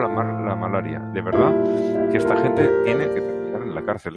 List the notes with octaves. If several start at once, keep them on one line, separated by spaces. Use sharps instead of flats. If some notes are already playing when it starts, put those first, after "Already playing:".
Already playing: F4 A4
A2 F3
A#2 G3 E4 G4
E4 G4
A#4
F4 A4
A#2 F3 G4 A#4
A#4 D5